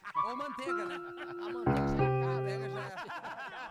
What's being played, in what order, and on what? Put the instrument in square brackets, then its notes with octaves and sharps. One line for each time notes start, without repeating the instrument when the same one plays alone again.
[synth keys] B5 C#6 D6
F4 E6 F6
[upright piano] C#2
[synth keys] C3 C5 D#7 [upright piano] G4